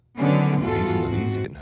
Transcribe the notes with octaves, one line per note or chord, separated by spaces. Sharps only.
D3 D#3 F#3 B3 C#4
E2 G#2 E3 F4 F#4 A4
G#2 C4 F#4